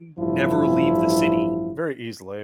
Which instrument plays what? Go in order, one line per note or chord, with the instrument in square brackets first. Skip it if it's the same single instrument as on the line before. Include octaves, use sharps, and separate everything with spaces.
[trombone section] A1 G2 F3 E4